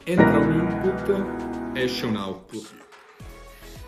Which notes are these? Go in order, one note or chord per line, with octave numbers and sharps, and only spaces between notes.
C#2 B2 E3 A#4 B4 A#6